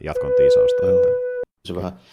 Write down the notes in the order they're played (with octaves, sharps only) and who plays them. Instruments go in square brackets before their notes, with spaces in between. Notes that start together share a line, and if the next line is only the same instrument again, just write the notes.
[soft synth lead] B4